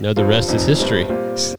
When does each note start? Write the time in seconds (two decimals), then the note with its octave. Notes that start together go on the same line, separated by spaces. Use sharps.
0.16 G2 F3 C4 F4
0.48 F1 F2 F3 D#4
0.79 G1 G2 G3 C4
1.09 A#2 G3 C4 F4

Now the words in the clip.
know, the rest is history. He's,